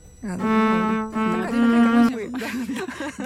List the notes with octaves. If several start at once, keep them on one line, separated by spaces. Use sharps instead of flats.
A3
A3
A#3